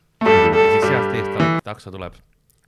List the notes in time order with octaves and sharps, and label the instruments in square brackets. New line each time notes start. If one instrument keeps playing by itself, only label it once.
[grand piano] A3
[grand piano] G2 G3 [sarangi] A4
[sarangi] A4
[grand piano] G2 G3
E3